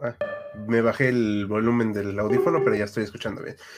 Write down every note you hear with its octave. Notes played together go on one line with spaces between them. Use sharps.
D5
G4
F#4
G4